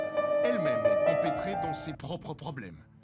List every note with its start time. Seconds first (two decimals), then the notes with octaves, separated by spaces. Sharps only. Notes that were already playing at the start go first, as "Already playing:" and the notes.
Already playing: D5 D#5
0.17 D5
0.43 D#5
0.65 D#5
0.85 D5
1.06 E5
1.26 F5
1.53 G5